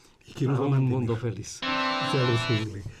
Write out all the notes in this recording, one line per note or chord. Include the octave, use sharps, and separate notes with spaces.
E3 C4 D4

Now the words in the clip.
¿Y quién nos va a mantener? un mundo feliz. Aldous Huxley.